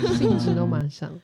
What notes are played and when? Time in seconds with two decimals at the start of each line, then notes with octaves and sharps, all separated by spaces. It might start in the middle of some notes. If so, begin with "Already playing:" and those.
Already playing: B2
0.08 A#2
0.30 A#2
0.51 B2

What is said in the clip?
性质都蛮像。